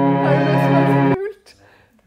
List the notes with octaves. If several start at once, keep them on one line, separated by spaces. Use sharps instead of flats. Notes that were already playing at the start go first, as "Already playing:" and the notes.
Already playing: C#3 F3
D#5